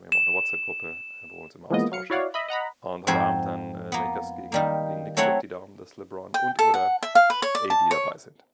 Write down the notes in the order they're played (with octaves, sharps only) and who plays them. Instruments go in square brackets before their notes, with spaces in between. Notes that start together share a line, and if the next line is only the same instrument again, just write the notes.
[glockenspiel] E7
[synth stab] E3 F3 G#3 A#3 B3 D#5
F#3 F5 C#7
E4 F#4 C#5 D5 F5 F#5
D#5 E5 B5
D#5 F#5 A#5 B5
[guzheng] F2 G#2 C4 F#4 C5 G#5
A#3 B3
D#3 G3 A#3
F#3 A3 C4 E4 C#5 F#5
[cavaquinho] G5
A4
F#5
E5
F5
B4
C#5
D5
A5
C#5